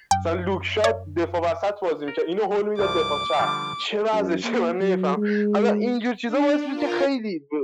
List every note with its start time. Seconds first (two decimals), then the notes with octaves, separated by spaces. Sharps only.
0.11 F#2 G5
0.84 C#5 D5
2.08 A#4
2.79 C2 G2 F3 D6
3.39 D3 F3 G3
4.13 F#2
4.44 A#3
4.80 F#3
5.17 G#3
6.27 D4
6.74 F4 A#4